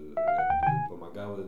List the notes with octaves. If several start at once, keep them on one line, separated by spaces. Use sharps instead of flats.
E5
F5
F#5
D2 G5
G5
C3 D#3 G#5